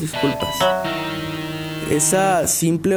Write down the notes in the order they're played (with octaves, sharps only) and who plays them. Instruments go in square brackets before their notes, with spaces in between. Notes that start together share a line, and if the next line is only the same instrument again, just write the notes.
[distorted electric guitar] B2 B4 [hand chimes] D5 E5 A5
[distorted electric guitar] B5
[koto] F#3 [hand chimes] E5
[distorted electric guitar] D#3 [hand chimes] E4 E6 A#6